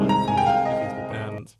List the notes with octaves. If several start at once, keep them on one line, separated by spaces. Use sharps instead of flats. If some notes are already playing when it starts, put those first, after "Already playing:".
Already playing: C2 C3 D#3 G#3
A#5
G#5
G5
F5
D#5